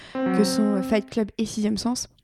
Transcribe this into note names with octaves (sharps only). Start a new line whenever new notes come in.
C4
F#3
C4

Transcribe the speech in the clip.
que sont euh, Fight Club et Sixième Sens,